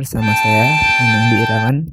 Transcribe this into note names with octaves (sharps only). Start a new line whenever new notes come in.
G5 A5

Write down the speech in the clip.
bersama saya Nanang Dwi Irawan